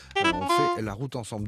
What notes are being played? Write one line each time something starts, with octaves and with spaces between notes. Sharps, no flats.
G4
E4
D4
C#4
F4